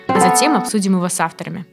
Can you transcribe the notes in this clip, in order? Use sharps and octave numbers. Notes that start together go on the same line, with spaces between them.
C4
A4
B3